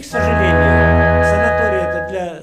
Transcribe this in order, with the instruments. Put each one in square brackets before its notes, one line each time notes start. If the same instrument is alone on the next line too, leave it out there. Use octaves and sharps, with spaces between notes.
[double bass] E2 [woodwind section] B4 D#5 G#5